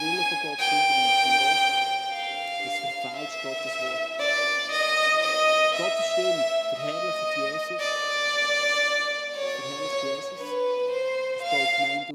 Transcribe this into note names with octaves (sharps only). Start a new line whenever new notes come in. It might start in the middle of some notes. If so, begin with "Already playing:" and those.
Already playing: G#5
G5
F5
E5
D5
D#5
D#5
E5
D#5
D5
C#5
B4
C5
F5